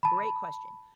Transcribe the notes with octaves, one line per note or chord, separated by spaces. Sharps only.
A5 B5